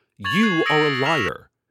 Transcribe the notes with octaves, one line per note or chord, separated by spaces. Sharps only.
C#6 G#6 A6 F7 F#7
F#6 G#6 C7
D#6 E6 A#6 C#7 D7 F#7
F6 B6 E7 F7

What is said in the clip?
You are a liar.